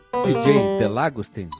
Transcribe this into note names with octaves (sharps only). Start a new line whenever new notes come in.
B3
C3
A#3
G#3
G3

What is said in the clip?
DJ Delagostin.